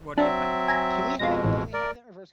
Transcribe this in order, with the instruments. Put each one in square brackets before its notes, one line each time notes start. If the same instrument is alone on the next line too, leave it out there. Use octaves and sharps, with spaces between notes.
[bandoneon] F#3 C4 E5 [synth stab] D4
[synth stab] G#5 A#5
[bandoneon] F2 B2 G#3 [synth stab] F4 A#6
[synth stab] A1
[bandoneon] A#4 D5